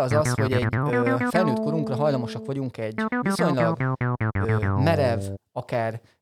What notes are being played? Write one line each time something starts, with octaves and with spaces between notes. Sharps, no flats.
A2
B2
A2
A2
A2
A2
C3
D3
B3
C4
B3
A3
A3
B3
G3
F3
E3
C3
B2
A2
G2
A2
G2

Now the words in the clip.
az az, hogy egy felnőtt korunkra hajlamosak vagyunk egy viszonylag merev, akár